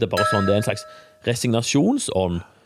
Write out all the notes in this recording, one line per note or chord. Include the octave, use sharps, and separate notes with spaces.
D#5 E6 G#6